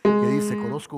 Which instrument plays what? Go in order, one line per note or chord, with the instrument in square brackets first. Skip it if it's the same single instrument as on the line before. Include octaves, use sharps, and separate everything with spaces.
[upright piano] G#3